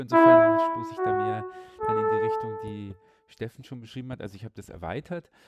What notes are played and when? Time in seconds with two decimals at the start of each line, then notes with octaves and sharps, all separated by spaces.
0.13 E4
0.98 F#4
1.81 A4